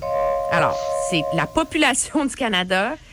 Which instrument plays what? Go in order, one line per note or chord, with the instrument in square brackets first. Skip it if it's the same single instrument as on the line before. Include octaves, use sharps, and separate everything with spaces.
[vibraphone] C#5 D#5 F5 C6